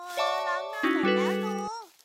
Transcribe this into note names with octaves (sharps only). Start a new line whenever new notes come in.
C#5 D5 E5 A5 C#6 D6
C#4 D#4 E4 F#4
G3 F#4 A4 B4